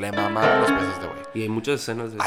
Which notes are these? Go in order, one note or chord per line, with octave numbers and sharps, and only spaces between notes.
E4 D5
G#3 A3 C4 A4 A#4 F#5
C#4
C#5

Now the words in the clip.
Le mamaban los pies a este güey. Y hay muchas escenas de eso.